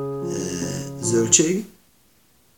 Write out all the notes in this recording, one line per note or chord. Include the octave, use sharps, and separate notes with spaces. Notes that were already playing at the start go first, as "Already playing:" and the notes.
Already playing: C#3 G#4
F3
C#3
F3